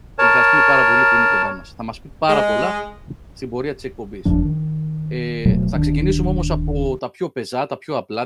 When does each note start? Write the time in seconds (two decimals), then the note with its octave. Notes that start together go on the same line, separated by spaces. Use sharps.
0.19 A#4 C#5 A5
2.28 G#3
4.25 F#1 E2 F3 D4
4.44 D#3
5.45 D1 B2 F#3 A3
5.73 D1 A#1 D#3 D4